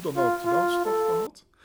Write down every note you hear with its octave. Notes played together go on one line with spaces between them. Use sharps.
F4
F4
A4